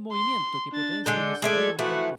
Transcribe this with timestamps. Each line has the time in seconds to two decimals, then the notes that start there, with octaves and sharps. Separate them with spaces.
0.12 C6
0.72 D4 A6
1.06 D3 G#3 A4 G6
1.42 G#3 A3 A4 D5 G#6
1.79 E3 F3 A3 F#4 B4